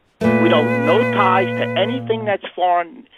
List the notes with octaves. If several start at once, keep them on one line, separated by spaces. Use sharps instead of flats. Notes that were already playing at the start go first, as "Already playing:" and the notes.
A#2 A3 B4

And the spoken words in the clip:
We don't no ties to anything that's foreign.